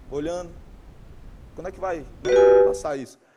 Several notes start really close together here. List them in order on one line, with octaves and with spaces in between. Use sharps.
F#4 B4 G4 G#5